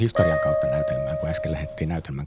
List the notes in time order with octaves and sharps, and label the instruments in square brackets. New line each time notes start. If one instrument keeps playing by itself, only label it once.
[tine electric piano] C#5 D#5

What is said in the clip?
historian kautta näytelmään, kun äsken lähdettiin näytelmän